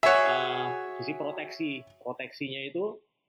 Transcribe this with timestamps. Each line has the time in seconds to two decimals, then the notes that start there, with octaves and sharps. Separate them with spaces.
0.03 F#4 G#4 C#5 E5